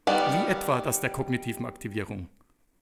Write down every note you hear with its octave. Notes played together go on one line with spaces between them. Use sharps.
D#3 G3 B3 D5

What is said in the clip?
wie etwa das der kognitiven Aktivierung?